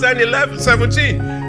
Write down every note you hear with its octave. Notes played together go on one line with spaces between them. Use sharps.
G#1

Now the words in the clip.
10, 11, 17.